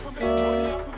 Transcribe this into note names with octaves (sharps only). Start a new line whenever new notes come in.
C#2 A#3 F#4 D5 E5 B6